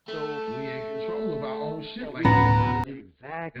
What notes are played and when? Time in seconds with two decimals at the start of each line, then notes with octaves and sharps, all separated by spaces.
0.08 A3
2.25 D1 A2 B3 C#4 F#4 B4 A#5